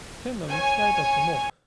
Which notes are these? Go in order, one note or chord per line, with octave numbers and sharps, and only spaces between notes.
C#5 G#5